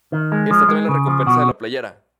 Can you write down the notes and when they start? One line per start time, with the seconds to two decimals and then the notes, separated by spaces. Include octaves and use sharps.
0.12 D#3
0.32 G#3
0.51 F3
0.69 G#3
0.89 C#3
1.07 F3
1.27 B2 F#4